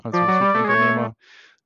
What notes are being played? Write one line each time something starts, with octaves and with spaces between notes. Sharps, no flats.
F3 D5
F#3
G3
A3
G#3 C#5
A3